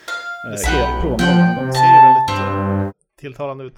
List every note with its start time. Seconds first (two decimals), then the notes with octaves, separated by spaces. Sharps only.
0.08 F5
0.64 B1 G4 F#5 B5
1.19 F3 F#5 G5
1.56 C3
1.75 A5
2.28 G2 C4